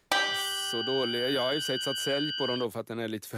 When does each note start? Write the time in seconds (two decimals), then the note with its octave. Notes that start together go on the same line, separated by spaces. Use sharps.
0.12 G4 F#6 G6